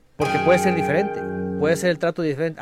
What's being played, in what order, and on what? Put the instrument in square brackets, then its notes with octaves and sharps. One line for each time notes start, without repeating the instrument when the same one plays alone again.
[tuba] F#2 [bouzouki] D#3 G#4 [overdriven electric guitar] G5
[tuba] F#2